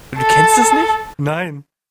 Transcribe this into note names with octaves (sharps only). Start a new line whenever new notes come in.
A4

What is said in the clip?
Du kennst das nicht? Nein.